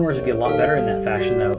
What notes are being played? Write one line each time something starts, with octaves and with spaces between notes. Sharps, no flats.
A#1 C#5
D#2 A4 F5
G3
F#4 D5